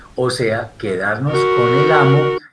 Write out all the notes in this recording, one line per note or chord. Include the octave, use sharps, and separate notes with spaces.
F#4 A#4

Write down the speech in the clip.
o sea, quedarnos con el amo